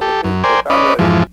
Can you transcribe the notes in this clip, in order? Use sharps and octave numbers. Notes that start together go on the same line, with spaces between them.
G4 A4
F#2
A#4 C5 D5 G5 G#5
C#4 B4 D5 D#5
F2 G#2 E3 F3